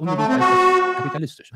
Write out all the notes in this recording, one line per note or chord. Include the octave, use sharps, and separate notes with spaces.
F#3
A3
C4
F#4